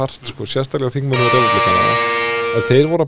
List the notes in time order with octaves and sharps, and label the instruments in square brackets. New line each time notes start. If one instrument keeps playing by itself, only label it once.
[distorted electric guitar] A#4 D5